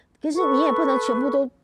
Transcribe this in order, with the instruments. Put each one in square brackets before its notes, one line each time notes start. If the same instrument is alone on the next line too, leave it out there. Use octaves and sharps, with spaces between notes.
[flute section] A4 B4 C#6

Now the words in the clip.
可是你也不能全部都。